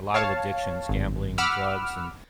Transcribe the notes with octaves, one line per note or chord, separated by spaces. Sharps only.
C#5 F5 A5
G#1
F#5 B5 D6 E6 F6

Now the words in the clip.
lot of addictions, gambling and drugs, and